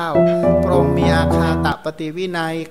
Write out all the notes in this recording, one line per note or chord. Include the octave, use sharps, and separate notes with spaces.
F3 E5
E2 D5
C#3
E2
E3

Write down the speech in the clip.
9 พระองค์มีอาคาตะปฏิวินัย